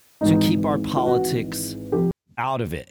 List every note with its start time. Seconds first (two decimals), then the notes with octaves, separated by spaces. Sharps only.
0.21 G#1 G#2 E3 D#4
0.97 F4
1.06 F#4
1.92 C3 F3 G4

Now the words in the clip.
to keep our politics out of it.